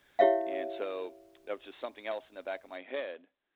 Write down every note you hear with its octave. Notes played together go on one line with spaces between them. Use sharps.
E4 G4 C#5 E5 F5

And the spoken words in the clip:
and so that was just something else in the back of my head.